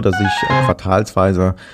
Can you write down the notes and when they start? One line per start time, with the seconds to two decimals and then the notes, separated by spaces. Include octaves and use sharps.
0.13 F#5
0.25 G#5
0.37 A#5
0.50 C3 G#5 C6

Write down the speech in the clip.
dass ich quartalsweise